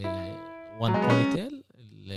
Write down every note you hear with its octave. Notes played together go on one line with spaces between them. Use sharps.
E4
F#3
G#3
B3
C#4